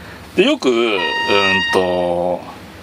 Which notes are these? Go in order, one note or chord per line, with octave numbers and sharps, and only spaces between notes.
A#5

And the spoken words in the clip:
でよくうーんと